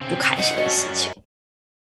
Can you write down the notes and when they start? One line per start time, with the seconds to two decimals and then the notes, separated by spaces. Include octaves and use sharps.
0.01 C#3 C4
0.37 G2 D#5 F#5
0.57 C#4 D4 F#4
0.77 F#2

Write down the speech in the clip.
不开心的事情。